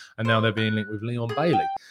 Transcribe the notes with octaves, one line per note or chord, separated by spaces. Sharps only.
C5
F#6
G#4
G5